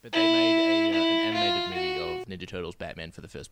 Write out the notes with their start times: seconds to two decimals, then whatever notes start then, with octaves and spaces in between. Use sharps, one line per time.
0.13 E4
0.93 E4
1.34 F4
1.74 F#4